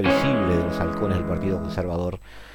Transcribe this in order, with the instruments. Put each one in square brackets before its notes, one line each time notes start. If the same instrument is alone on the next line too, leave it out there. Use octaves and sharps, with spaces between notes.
[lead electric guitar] E3 G#3 [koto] C#4 C#5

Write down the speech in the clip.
visible de los halcones del Partido Conservador